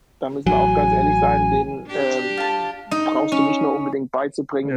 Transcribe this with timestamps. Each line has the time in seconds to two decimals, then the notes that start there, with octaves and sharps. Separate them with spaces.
0.47 A1 F#3 G#5
1.86 D4 G4
2.37 F4 A5
2.91 D#4
3.32 C#4